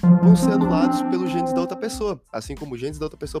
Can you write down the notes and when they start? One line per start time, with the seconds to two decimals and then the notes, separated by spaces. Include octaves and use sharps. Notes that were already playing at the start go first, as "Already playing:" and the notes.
0.03 F3
0.23 F3
0.43 C4
0.61 D4
0.81 C4